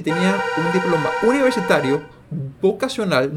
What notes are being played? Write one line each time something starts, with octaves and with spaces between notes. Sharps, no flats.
A#4 B4 G5 A#5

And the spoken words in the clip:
tenían un diploma universitario, vocacional,